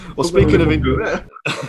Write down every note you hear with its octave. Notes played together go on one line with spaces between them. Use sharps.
D2 B2 D3 G3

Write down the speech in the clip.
Well, speaking of, in-